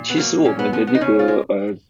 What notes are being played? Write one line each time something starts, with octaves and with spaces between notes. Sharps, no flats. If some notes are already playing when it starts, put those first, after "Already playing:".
Already playing: A#2
B3
F#3 A#3
A#2 C#4
B3
F3 B3
B3
D#4
C#3 C#4
F4
G#3